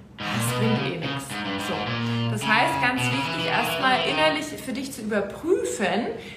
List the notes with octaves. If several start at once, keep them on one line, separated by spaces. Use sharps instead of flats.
G#2
A#2
B2
B2
C#3
C#3
G#2
G2
G#2
G#2
A#2
C#3
B2
C#3
E3
E3
D#3
E3
G3
E3
D#3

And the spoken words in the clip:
das bringt eh nichts. So. Das heißt, ganz wichtig, erstmal innerlich für dich zu überprüfen,